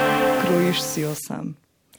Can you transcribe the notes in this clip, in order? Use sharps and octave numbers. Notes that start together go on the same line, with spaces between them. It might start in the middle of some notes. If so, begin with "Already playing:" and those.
Already playing: D3 A3 C4